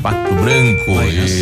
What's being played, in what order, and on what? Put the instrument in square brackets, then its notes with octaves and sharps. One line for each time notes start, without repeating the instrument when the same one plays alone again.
[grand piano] F4
G4
A4
[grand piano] A#4 [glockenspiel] D7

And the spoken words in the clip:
Pato Branco. Amanhã, Isso.